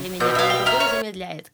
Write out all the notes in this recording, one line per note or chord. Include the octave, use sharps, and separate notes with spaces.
B2 G6
E5 F5
G5
E5 A#5 F6
C#5